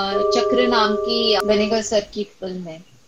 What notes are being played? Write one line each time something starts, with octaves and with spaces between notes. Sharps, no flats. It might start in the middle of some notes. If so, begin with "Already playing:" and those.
G4 G#4 D#5 D6